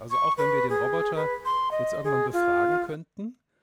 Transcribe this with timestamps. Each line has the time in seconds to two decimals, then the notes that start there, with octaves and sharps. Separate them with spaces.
0.11 C#6
0.38 B4
0.70 G#4
1.16 B4
1.45 C6
1.71 D#5
2.04 G#4
2.33 F4